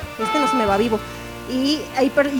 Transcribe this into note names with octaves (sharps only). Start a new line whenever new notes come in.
A4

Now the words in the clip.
este no se me va vivo. Y, y,